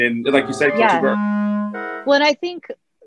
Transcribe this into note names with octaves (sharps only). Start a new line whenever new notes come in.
D2 A2 C3 B3 G4 G#4
G#4 D5 C6
G#3
E4 G#4 A#4 C5 E5 F#5